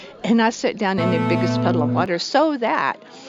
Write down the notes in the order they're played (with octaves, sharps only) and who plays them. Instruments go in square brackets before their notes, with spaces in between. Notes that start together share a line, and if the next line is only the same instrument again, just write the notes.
[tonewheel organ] A#2 B3 [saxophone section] A3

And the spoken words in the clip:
and I sat down in the biggest puddle of water so that